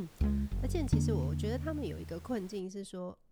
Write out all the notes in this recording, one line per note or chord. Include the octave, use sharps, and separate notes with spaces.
C#2 G#3
F#1
E2 D3 A#3 D4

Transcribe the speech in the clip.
而且其实我觉得他们有一个困境是说，